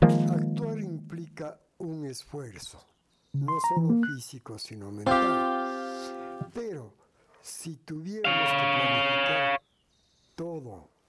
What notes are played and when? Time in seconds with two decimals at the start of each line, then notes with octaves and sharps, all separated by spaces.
0.02 D#3 F3 G#3 A#3
3.34 C#3
3.48 C6
3.64 A#5
3.77 E3
3.90 A#3
4.03 F#6
5.07 C4 F4 G4 C5 F5
8.25 C#5 F5